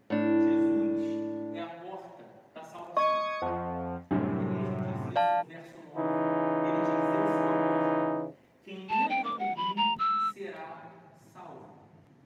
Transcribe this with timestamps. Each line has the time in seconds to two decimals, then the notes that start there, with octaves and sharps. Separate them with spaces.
0.10 A2 D4
2.97 D#5 C#6 D#6 G#6 C#7
3.42 F2 F3 C5 F#5 A5
4.11 F#2 A2 C3 F#3 G3 D4
5.16 D5 F5 A5
5.96 C#3 E3 D#4
8.89 A5
9.10 G5
9.24 D6
9.39 F#5
9.57 B5
9.77 A#5
9.99 E6